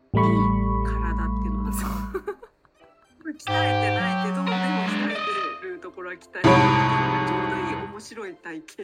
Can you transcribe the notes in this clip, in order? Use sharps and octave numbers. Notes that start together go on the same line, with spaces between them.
A1 G3 A3 B5 C#6
G#2 G4
F#3
A#4 F#5
G#3 D4
D5 D#5
C2 F2 G#2 C#5 B5 D7